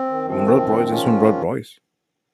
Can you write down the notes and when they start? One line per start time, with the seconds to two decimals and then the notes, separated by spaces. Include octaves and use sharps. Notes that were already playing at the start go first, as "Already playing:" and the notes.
Already playing: C4
0.09 D#3
0.25 F#2 F3 C4
0.90 F3 G#3 C#4 F4